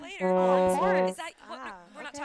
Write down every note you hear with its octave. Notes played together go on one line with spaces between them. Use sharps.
F#3
F#3